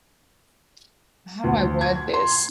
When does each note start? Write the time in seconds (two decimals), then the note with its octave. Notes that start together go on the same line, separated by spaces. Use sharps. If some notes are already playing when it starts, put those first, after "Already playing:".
1.44 D2
1.81 G#6
2.14 C6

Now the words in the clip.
how do I word this?